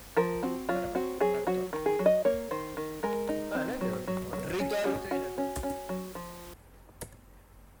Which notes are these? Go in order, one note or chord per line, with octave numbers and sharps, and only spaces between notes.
F3 A#4
C4 F#4
F#3 F4
C4 F#4
F#3 G#4
F#3 F#4
D#3
G#4
F#3
D#5
A#3 C#5
D#3 C5
D#3
G#3 A#4
D#4
C4
F#3
F#3
F#3
C#4
C#4 F#4
C#4 F#4
C#4
C#4
F#3
F3